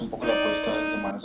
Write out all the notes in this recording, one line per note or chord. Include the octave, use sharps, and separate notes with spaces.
D#4 D5
D#4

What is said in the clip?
un poco la apuesta desde Manes